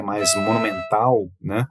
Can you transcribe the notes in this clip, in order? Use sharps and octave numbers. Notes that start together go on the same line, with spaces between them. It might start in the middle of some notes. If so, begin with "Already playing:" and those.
E5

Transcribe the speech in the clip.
é mais monumental, né?